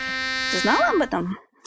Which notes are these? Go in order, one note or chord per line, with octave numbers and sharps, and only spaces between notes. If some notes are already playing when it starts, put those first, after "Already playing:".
Already playing: C4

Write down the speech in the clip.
Ты знала об этом?